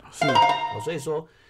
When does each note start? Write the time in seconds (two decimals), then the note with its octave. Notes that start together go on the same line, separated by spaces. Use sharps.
0.21 F5
0.28 C5
0.35 A#5
0.42 F5
0.49 A#5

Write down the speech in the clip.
是，哦，所以说，